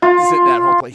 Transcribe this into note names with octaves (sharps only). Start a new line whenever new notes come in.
F4